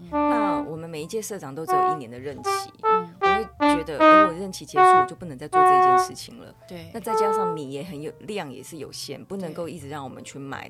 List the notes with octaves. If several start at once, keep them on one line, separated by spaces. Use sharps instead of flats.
D4
F#4
G4
A4
G4
D4
D#4
F#4
F#4
A4